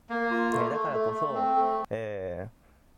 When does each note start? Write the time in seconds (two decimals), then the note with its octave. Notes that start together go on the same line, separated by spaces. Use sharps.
0.09 A#3
0.31 F4
0.52 A3
0.72 A3
0.93 A3
1.13 A3
1.35 C4
1.56 A3